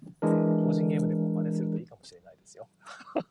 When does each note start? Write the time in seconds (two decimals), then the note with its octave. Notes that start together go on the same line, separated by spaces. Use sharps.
0.22 E3 G#3 D4 A#4